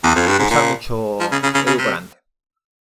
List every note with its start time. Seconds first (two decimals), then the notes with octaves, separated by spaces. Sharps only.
0.04 E2
0.15 F2
0.27 G2
0.39 G#2
0.50 A#2
1.20 F3
1.31 C#3
1.43 C#3
1.54 C#3
1.67 C#3
1.78 C3